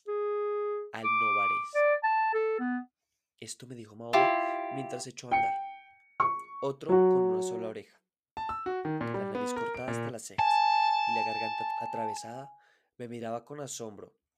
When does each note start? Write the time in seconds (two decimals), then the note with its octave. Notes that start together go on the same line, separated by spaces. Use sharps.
0.08 G#4
1.04 D6
1.75 D5
2.04 A5
2.34 A4
2.59 B3
4.13 E4 F4 G4
5.31 G5 C#7
6.20 C#6
6.89 F#3 F#4
8.37 A5
8.49 E6
8.66 F#4
8.85 D#3
9.01 A#2
9.14 G3
9.35 B3
9.56 A#4
9.75 D7
9.88 A#2
10.39 G#5 A5